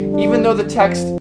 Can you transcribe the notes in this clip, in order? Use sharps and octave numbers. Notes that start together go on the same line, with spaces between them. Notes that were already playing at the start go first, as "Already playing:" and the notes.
Already playing: F2 D3 G3
D4
F2 F3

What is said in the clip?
even though the text